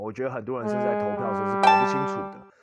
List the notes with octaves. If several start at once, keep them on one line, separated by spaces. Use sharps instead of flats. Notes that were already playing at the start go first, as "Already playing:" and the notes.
G#3
G3
G5 A5